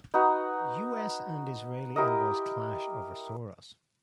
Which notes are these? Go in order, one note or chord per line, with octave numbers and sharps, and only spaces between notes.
D#4 F#4 B4
E4 G4 A#4 D#5